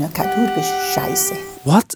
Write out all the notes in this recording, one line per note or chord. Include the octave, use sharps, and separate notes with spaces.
G4 F#5